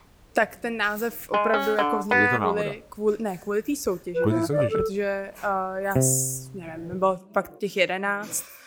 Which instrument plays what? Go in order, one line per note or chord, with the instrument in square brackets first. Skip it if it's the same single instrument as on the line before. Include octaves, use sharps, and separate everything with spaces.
[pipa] G#3
C#4
D3
B3
[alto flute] B4
E4
D5
A4
[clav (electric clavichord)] C3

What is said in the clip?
tak ten název opravdu jako vznikl je to kvůli, kvůli, ne, kvůli té soutěži. Kvůli soutěži. protože uh, já, nevím, bylo pak těch jedenáct